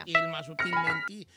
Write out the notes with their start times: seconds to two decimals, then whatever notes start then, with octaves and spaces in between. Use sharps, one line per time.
0.15 E5
0.59 F6 A#6 C#7
0.73 G#5 B5
0.87 F6 B6